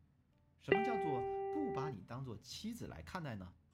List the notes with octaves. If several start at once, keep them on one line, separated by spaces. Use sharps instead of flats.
G4 G5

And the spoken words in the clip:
什么叫做不把你当做妻子来看待呢？